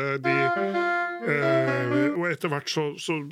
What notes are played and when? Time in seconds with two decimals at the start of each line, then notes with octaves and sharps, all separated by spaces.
0.25 F4
0.56 G3
0.74 F4
1.21 A#3
1.42 E4
1.67 C#4
1.91 D4